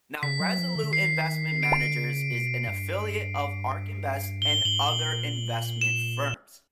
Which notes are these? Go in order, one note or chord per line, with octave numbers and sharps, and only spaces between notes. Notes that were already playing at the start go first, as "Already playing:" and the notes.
C#3 B6
F#3
F3
D#3
D3
D#3 C7
D3 D7
C#3
B2
G2
G#2 G7
G#2 F#7
A#2 F#7
E7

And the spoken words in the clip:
Now, Resolute Investment Managers is an affiliate of ARK Invest and other investment firms.